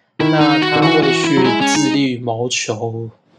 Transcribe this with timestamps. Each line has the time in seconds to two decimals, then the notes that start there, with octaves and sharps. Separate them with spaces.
0.20 D#3 E4
0.41 D#4
0.62 F#4
0.75 D#3
0.82 E3 F#4
1.03 F#4
1.24 E4
1.37 F#3
1.44 G#3 E4
1.61 C#4
1.76 D#4